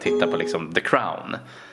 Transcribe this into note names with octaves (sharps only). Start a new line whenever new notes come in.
B3 G#4